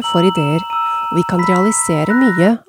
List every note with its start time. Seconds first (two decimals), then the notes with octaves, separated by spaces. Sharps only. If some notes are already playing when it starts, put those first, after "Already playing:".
0.02 A#5 E6 F#7
0.37 E7
0.70 A#5 E6 D#7
1.39 B5 E6 B6
2.09 B5 F#6 A#6